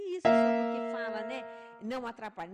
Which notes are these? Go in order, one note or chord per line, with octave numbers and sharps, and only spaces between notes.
A#3 E5 F5